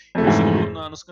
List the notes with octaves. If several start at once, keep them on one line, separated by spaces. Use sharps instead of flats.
F2 G#2 C#3 E3 A3